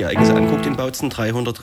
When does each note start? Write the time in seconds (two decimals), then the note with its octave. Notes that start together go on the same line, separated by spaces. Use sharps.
0.15 A2 E3 A3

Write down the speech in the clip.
Ereignisse anguckt in Bautzen, 300